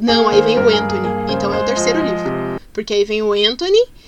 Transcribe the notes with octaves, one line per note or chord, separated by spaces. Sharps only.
A#3 G#4
D#3 C5
G2 A#4
G#4
G2
G#4
A#3 G#4
C#3 C5
G#3 C5
F3 D#5
F3 D#5
C3